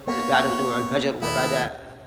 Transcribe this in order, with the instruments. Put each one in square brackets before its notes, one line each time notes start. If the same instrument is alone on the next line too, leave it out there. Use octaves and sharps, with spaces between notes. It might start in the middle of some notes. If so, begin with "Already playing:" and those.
[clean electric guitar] A#3 B3 [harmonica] C#5
[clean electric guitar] D#2 A3 [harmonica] B3 E4